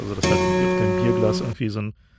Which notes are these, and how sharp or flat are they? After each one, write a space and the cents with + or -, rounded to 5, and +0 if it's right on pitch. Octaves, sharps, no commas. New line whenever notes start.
F#3 -15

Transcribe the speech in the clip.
Also dass halt irgendwie auf deinem Bierglas irgendwie so ein